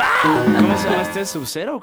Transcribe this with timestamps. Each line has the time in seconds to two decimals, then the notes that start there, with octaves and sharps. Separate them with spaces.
0.24 D#3
0.35 B2
0.47 G#2
0.59 G#2
0.70 F2